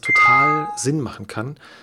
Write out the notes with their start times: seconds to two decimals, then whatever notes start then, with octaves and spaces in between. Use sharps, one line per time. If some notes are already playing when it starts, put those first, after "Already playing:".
0.05 C7
0.15 D#6
0.25 G#5